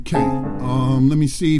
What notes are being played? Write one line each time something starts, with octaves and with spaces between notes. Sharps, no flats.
C#3 C4 G#4 G#5 A5
G2 D3